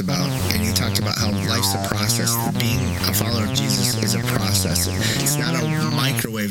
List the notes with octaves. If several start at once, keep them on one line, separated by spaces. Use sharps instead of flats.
C#3
C#3
C3
F#2
F2
F#2
G2
G#2
F#2
G2
G#2
A#2
B2
A2
F#2
F2
F#2
G#2
G2
C3
C#3
C3
B2
A2
A#2
B2
G#2
G2
F#2
F2
F#2
A2
C#3
D3
E3
D#3
D3
C3
A#2